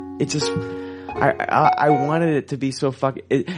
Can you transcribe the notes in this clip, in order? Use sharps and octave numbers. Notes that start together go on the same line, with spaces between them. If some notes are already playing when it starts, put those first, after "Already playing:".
Already playing: C#4 F#4
C#4 F#4 A#4
G#5
F4 G#4 F#5
F5
F#5
F4 A#4 F#5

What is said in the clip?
it just. I, I I wanted it to be so fucking.